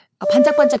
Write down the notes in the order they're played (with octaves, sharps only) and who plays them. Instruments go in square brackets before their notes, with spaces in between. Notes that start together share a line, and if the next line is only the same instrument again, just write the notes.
[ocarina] D5